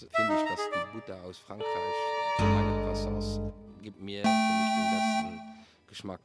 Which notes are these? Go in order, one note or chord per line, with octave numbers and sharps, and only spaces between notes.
E5
D#4
A#5
G#4
D5
A4 D5 A#5
G#1 G2 G#3 A4 D#5
A3 G5